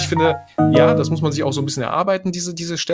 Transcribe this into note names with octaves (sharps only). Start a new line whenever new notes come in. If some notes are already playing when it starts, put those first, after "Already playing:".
Already playing: F#2 D3
A#5
F5 G#5
G#2 D#3 A#3 D#4 D#5 F#5
B4 D#5